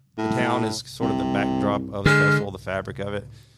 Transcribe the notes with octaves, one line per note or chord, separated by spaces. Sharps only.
A2
C2 C3
D3 G#3 F6